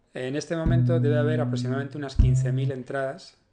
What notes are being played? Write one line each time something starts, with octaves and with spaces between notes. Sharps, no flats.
B2
C3